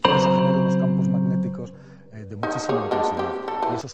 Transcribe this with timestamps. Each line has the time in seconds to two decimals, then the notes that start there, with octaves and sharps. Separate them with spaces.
0.05 C#3 F#3 C4 C5 A#5 B5
2.43 D#4
2.69 A#3 G#4 C#5
2.91 G#3 D4 D#4
3.17 C4 G4
3.48 A4
3.63 E3